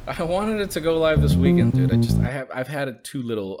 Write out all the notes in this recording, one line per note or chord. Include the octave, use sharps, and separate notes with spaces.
D2
F2
F3
A#2
C3
A#2
A1